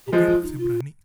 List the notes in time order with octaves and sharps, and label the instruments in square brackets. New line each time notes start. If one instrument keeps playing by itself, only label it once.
[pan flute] G4
[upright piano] F3 G#3 [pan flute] F4
[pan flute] F4
D#4
F4